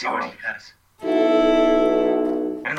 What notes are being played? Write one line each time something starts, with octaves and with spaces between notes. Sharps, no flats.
B1 E4 A4